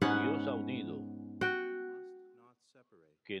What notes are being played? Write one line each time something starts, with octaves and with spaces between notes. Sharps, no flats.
G#2 B3 C#4 F#5
F#4 G5